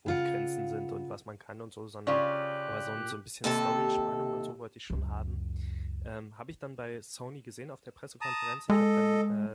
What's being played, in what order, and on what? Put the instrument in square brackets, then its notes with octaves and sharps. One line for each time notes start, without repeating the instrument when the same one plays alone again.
[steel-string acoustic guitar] C#3 F4 F#5
[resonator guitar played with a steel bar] C#3 F4 [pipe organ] G4 F#6 [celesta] D5
[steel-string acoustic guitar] D#2 C3 A4 A5
[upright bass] C#2 F#2
[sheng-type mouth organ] A5 A#5 D#6
[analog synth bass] G#3 [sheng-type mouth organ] A4 D#5